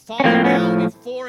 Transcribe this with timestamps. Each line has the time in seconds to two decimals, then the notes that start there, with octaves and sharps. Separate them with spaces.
0.20 C#4
0.24 A2 F3 A#3 C4
0.34 C4
0.44 B3 C#4